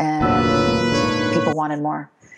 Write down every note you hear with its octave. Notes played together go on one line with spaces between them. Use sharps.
F1 A#2 C#3 F3 F#3 B4 E6
G#2 D3 C#5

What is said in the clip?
And people wanted more,